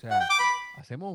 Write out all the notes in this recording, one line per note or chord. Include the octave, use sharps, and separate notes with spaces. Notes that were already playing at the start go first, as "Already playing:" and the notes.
F#5
G5
D6
B5